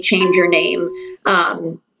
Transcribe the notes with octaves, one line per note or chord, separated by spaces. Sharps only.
F#4